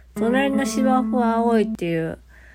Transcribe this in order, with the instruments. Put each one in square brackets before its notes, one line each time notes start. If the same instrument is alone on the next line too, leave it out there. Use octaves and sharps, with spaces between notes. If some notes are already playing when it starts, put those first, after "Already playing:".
[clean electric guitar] G#3
A3